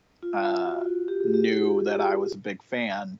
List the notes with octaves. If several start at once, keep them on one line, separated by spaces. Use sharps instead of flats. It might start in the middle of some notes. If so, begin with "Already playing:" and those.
F4
F#4
G4
G#4
G4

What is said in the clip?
uh, knew that I was a big fan.